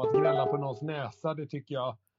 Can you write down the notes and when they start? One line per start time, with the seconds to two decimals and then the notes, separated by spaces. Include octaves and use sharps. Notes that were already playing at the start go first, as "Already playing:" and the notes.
0.04 A4
0.14 G4
0.25 E5
0.35 F#5
0.46 G#4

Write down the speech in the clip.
Att gnälla på någons näsa, det tycker jag,